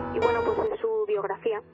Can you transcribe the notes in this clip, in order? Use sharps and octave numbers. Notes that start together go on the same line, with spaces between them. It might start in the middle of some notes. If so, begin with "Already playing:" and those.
Already playing: F#1 E2 B4
A#4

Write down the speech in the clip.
Y bueno, pues es su biografía.